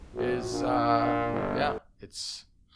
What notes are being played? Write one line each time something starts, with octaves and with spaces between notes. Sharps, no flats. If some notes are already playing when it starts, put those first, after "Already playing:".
A#1 F#4
A#2 D4
G1 A4